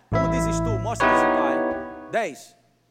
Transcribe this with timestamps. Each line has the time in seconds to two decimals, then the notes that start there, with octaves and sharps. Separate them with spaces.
0.12 A1 E4 E5
1.00 B3 D#4 E4 G4 B4 C#5